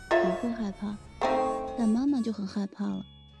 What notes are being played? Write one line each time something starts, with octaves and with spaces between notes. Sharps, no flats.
F4 C#5 E5
A3 C4 D#4